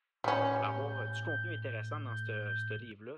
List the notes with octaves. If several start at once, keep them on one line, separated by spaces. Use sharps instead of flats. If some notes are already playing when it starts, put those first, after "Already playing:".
A2 G3 C#4 G6